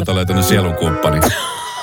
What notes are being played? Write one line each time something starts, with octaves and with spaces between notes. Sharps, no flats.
F#5
C4 F#4 A4 G5
F#5
D#5
C5
D#4 A4 B4
A4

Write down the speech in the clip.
että olet löytänyt sielunkumppani.